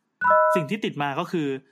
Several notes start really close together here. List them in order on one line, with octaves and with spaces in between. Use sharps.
F#6 B5 E6 D#5